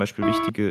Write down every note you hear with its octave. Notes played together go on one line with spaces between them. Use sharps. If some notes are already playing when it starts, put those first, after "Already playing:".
E4 C#6